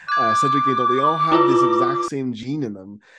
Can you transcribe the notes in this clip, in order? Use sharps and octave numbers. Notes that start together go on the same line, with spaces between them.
D6 F#6 G#6
E4 F4 B4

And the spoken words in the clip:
uh, Cedric Guindon, they all have this exact same gene in them.